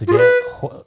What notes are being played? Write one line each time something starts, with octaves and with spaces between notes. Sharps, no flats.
F4
G#4
B4